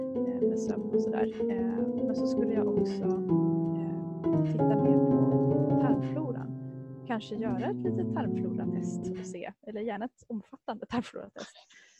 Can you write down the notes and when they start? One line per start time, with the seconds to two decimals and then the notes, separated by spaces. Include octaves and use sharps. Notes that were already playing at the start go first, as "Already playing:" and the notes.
Already playing: C4 C5
0.15 B3 B4
0.41 A3 A4
0.67 G#3 G#4
0.93 A3 A4
1.19 A3 A4
1.39 A#3 A#4
1.58 A#3 A#4
1.78 B3 B4
1.98 C4 C5
2.17 C4 C5
2.37 G#3 G#4
2.56 G#3 G#4
2.77 G3 G4
3.02 F#3 F#4
3.29 E3 E4
4.24 E4
4.33 D#3 D#4
4.59 C#3 C#4
4.79 C4
4.85 C#3 C#4
5.11 C3 C4
5.31 C#3 C#4
5.50 D3 D4
5.70 C#3 C#4
5.90 C3 C4
7.35 A#3
7.46 B2 B3
7.85 A2 A3
8.24 F#3
8.63 F3
9.03 F#3